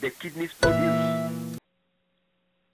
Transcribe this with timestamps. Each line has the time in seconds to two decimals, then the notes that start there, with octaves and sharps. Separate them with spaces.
0.63 A#2 E3 B4 E5